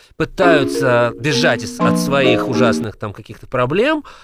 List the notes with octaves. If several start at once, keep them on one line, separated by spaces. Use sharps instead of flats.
C#4 D4 E4 F4 G#4 E5
A#4
B3 A#4
F3 A#3 D4 B4 C6
D#4 G#4 C5 D#5 F5
A#3 D#4 G4